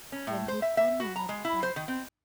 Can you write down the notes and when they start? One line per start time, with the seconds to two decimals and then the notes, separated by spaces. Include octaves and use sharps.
0.12 C#4
0.27 A2
0.48 C5
0.62 E5
0.77 E5
1.00 F#4
1.16 A#5
1.29 G#3
1.45 E4
1.63 C5
1.76 D#3
1.88 C4